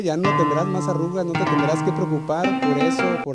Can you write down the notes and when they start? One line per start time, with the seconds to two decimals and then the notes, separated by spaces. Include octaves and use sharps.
0.24 D3
1.35 D#3
1.47 D3
1.59 D#3
2.44 C4
2.62 C4
2.81 C4
2.99 A#3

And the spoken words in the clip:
ya no tendrás más arrugas, no te tendrás que preocupar por eso, por